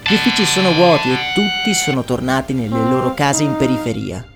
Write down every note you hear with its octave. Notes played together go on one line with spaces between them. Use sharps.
F#5 A5
C4
D#4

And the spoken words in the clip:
Gli uffici sono vuoti e tutti sono tornati nelle loro case in periferia.